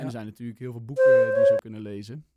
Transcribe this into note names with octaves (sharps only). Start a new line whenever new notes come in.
C5
C#5